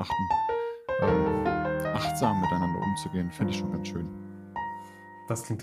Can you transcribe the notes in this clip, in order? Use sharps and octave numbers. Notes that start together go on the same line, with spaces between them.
A#5
A5
A#4
C5
A4
D#2 D#3 G3 A#4
A4
F4
C5
D#5
F5
A5
A#5
A#5
A#5
G2 F3
A#5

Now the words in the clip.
achten, ähm, achtsam miteinander umzugehen, finde ich schon ganz schön. Das klingt